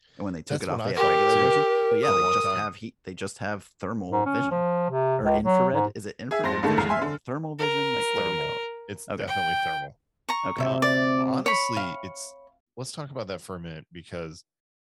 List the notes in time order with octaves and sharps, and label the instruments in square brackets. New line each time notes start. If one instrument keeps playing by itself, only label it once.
[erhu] G4 [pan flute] A#4
[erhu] D#6
[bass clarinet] G#2
C#4
F3
C3
C#2
F#3
G#2
[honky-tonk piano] G#4 E5
F2 G#2 C4 C6 A6 A#6
A1 G#2 D3 D#3 A3 A4
G1 E2 A#5 F6 C7
E5 G#5 C6
D3
[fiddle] A#4
G5
[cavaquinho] A#5 C#6
[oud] D2 C3 E5
[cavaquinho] D5
C#5 B5
[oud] F5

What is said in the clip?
and when they took That's it off, they I had regular too, vision. But yeah, they just time. have heat. They just have thermal vision, or infrared. Is it infrared vision or thermal vision? Like It's what do we call it? It's Okay. definitely thermal. Okay. Uh, honestly, it's let's talk about that for a minute because